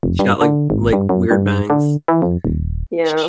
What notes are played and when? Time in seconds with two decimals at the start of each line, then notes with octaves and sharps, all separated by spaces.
0.03 F1
0.19 G2
0.41 D3
0.70 G#1
0.93 G2
1.09 F#2
1.31 G2
1.70 D3
2.08 E3
2.22 F2
2.45 D#1